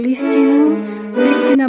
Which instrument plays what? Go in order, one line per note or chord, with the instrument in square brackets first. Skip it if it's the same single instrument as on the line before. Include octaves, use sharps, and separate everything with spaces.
[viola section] C#4 E4 A4
G#3
A#3 B3 D4 D#4 G4 B4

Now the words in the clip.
listinu. Listina